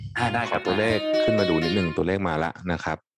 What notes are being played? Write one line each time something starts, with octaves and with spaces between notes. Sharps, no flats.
F4
F#4
F4
D#4
F#4
F#4
F4